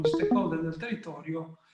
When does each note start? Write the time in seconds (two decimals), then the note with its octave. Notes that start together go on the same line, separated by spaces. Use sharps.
0.05 A#4
0.14 E4
0.22 G#4
0.31 B3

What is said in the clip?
i stakeholder del territorio